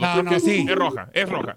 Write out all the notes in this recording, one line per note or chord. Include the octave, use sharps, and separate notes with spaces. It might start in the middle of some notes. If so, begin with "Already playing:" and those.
F#4
F4
E4
C#4
G4